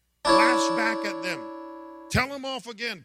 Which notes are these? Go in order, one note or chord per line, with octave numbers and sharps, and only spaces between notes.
D4 E4 C#5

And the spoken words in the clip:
lash back at them. Tell them off again.